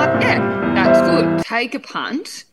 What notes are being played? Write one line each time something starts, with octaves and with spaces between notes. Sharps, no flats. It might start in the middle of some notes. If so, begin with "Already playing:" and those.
Already playing: C2 G3 C5 E5
A#2
G3
E2
G3 C5 E5
E3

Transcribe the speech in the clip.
like, yeah, that's good. Take a punt.